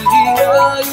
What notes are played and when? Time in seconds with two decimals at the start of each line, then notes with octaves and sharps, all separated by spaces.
0.06 B5
0.11 A5
0.26 F#5
0.39 C#5
0.58 B5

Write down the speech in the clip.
dirai